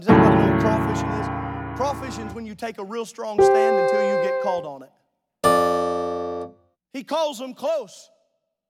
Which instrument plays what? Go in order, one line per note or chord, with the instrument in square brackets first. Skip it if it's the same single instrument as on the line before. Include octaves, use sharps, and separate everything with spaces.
[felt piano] D#2 A2 C#3 F#3 G3 A3
[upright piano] G4 [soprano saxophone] C5
[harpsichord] F2 D5